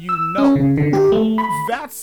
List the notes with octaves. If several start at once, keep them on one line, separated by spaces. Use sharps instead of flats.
E6
C#4
C#3
D3
G4
A3
B5